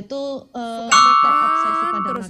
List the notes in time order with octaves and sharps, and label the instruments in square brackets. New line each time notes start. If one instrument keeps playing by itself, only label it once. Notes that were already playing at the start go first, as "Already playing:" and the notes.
[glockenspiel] C#6 D6 E6 F#6 C#7 F7